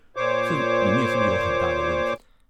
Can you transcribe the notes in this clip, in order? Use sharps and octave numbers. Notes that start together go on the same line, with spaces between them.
A#2 C5 C#5 D6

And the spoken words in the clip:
这里面是不是有很大的问题？